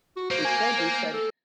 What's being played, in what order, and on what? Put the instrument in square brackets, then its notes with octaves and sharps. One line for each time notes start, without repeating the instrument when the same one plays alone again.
[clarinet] F#4
[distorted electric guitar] A#3 [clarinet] C5
[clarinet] G#5
C5
A4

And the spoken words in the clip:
Instead, we said,